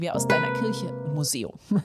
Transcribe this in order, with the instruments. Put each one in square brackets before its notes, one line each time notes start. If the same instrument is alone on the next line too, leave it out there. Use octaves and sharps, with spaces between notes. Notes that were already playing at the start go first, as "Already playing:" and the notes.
[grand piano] C3 G#3 A#3
[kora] B4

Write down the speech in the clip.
wir aus deiner Kirche ein Museum.